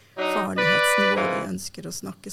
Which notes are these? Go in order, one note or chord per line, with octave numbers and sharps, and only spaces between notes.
F#3 D4 D#4
B4 D5
G#2 E3 A#3 F4